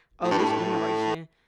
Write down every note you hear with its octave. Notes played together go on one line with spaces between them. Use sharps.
A2
G2
A2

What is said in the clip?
oh this generation